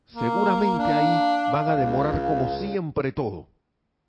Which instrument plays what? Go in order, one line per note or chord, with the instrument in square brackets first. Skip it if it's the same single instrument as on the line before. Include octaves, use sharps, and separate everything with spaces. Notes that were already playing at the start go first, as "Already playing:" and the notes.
[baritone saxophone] A#3
[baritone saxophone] D4 [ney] F5
[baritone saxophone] C#2